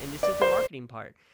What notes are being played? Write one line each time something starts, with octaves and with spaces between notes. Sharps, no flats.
D5
C5